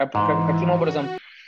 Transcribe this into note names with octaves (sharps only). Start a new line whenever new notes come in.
G#2 E3
F#4